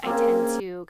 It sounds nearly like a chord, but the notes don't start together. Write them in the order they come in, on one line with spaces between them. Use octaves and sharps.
C4 A#3 C#3